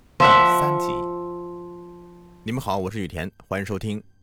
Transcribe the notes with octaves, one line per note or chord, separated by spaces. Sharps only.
F3 E5 F#5